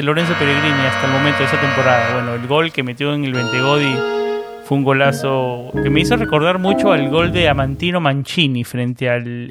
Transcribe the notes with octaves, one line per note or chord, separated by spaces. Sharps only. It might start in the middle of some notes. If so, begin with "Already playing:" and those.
G2 A#3 C#5 D#5 F#6
A2 A#5 F6
A#3 G#4
C#3 A#3 G6
D#5
C2 C#3 D#4 G#6
F#6
C4 D4 E4 E5 G5
G#1 D2 G#2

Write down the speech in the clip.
Lorenzo Pellegrini hasta el momento de esa temporada. Bueno, el gol que metió en el Ventegodi Fue un golazo que me hizo recordar mucho al gol de Amantino Mancini frente al